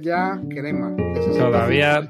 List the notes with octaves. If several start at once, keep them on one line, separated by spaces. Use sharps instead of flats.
F#3 B3 D4
D3
F#3 D4
F2 G#4
A#4
F3 G#3 D4
G#4
F#2 G#4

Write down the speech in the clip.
ya crema de 60 Todavía,